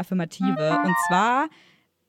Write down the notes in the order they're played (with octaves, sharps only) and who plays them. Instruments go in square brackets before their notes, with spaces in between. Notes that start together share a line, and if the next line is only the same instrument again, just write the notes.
[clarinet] C4
D#5
[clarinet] D4 [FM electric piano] F5 C6 D6
[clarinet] A#5
A5